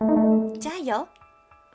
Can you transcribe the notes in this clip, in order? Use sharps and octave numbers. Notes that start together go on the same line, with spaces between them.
A3
D#4
A3